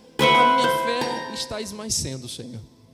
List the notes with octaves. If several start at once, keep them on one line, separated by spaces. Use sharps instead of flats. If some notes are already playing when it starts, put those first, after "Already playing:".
B4 C5 E5 F#5
C5
A#5